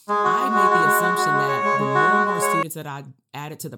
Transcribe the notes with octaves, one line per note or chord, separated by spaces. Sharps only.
G#3
F#4
F#4
G#3
F#4
G#3
F#4
F#4
G#3
C#5
G#3
G#3
F#4
G#3
G#3
C#5